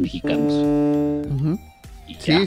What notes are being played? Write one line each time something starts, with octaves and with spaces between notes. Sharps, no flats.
D3